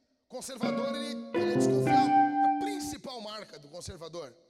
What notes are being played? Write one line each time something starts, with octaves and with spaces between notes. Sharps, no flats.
A#3 C#5
G#2 F4 B4
C3
D4 F#5 G5